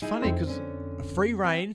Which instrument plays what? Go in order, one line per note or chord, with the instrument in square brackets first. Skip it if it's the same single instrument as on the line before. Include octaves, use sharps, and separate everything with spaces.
[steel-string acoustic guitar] D#4 E4 G#4
[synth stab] F2 C4
[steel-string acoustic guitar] D3 C#4
C4